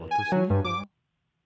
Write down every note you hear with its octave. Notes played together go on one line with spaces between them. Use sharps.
G#5
F#3
G2
D6